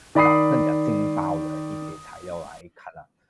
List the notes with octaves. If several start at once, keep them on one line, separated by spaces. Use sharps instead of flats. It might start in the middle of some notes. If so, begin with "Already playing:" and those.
D#3 D5 B5 D#6 C7